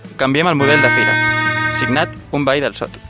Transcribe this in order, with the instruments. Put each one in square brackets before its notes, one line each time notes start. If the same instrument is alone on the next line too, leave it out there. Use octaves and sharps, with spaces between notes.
[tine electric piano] A#2 [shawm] D#4